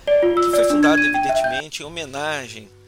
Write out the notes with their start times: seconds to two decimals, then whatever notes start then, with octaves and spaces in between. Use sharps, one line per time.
0.07 D5
0.23 F4
0.37 E6
0.53 D5
0.70 D4
0.83 G#6
0.98 D#7
1.14 G5
1.29 E5
1.44 G6